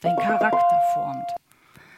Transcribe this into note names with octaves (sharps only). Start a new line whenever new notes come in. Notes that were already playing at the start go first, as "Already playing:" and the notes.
F5
C#6
D6
F5
C6